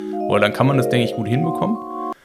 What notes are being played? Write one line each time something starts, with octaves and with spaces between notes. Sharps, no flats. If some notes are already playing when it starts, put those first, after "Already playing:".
Already playing: G#3 D#4 F#4
F5
D#5
C#5
C5
F#4
A#4
G#4
A#4
C5
C#5
A#3 D#4 F#4 F5
F5
F#5
C6
C6
C#6
C#6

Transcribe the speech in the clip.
Oder dann kann man das, denke ich, gut hinbekommen.